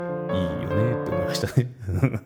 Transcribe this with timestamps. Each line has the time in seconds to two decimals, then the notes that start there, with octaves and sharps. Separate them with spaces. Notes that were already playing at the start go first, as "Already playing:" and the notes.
Already playing: F3 C5
0.09 D3
0.29 F2 C#5
0.50 D3
0.70 D3 C5
0.91 D3
1.12 F3 C#5